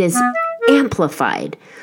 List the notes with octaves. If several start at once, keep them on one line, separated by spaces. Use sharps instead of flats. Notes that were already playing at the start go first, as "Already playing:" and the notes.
B3
E5
A#4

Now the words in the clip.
is amplified